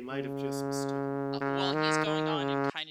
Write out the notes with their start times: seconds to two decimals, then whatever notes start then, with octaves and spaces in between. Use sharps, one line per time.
0.11 C#3
1.40 C#3
1.73 D#3
2.06 D#3
2.38 C#3